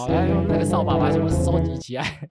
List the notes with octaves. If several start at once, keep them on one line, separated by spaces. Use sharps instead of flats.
F2 C#3 E3
E3
G2 D3 E3
F3
G2 D3 E3
D3
E3
E2 C#3 F3
E3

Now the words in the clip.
哦，他用那个扫把把全部收集起来。